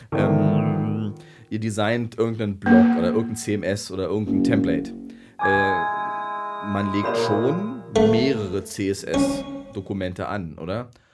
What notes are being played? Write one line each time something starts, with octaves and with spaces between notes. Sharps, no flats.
D3 D#3 F3 B3 E4
A#3
F#1
G#3 E4 G#5 D6 D#6 G#6
A#2 G4 C#5 B5
A3
C#4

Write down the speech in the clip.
Ähm, ihr designt irgendeinen Blog oder irgendein CMS oder irgendein Template. Äh, man legt schon mehrere CSS-Dokumente an, oder?